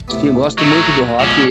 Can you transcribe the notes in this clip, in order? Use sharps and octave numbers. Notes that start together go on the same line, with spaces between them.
A2 C3 B3
F#3 A3 D#4
G#2 B2 F3 C#4 D4